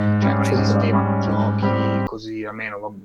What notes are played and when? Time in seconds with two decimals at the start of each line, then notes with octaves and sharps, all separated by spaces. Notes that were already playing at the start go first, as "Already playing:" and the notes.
Already playing: G#2
0.22 G3 C#4
0.57 G#2
0.93 G3 C#4
1.27 G#2
1.62 G3 C4 G4